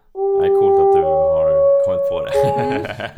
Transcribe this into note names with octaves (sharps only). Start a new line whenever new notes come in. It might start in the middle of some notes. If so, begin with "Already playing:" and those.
G4
C#5
G#4